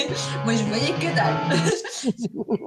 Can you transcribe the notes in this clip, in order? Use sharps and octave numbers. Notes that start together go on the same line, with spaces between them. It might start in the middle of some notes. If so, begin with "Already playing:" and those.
Already playing: G#3 B3
C#3
C#3
C#3
D#3
E3
C#3
D#3 A3 C#4
D#3
E3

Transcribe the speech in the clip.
moi, je voyais que dalle.